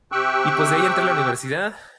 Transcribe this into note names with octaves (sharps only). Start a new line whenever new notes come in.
C3 G4 G5 C#6 E6 F#6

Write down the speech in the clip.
Y pues de ahí entré a la universidad